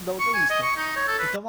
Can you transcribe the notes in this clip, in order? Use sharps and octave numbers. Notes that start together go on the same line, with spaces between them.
C#6
G#5
D#5
C#6
D#4
C#5
A4
B4